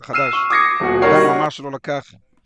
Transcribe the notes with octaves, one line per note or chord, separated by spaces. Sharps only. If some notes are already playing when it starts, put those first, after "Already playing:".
E6 F6 C7 D#7 E7
C#6
D6 D#6 G#6 A#6 C7 C#7
D#1 B2 F#4
G3 D#4 F#4 A#4 C#5 C7
F#5